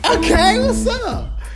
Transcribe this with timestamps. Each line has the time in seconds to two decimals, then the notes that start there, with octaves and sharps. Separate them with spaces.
0.07 A3 D#4 E4